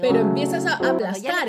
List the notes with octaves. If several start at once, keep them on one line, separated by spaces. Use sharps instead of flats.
C#3 F#3 A3
F#3 C4 E4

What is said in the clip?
Pero empiezas a ya aplastar,